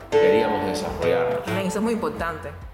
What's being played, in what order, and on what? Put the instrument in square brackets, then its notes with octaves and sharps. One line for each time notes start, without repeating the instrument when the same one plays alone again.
[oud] D3 [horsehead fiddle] A4
[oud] B2
A2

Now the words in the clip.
queríamos desarrollarnos. Amén, eso es muy importante.